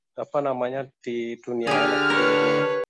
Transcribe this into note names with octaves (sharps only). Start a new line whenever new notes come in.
D3 G4 G#4 F6
A#4 B4 C#5